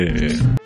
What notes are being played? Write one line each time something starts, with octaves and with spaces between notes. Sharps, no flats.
A#3
C3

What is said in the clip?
ええ。